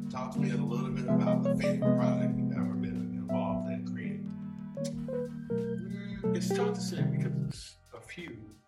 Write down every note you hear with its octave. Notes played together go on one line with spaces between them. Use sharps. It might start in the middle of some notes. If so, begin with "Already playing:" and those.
Already playing: D3 G3 A#3
D3 G3 A#3
C3 F3 G#3 B3 E5
D#5
C#5
D5
C3 F3 G#3 B3 D#5
A2 F#3 B3
A2 F#3 B3 E5
D#3 G3 A#3
D#3 G3 A#3 C#5
C5
B4
B2 F#3 A3 A#4
B2 F#3 A3 A4
G4
G#4
C3 D#3 G3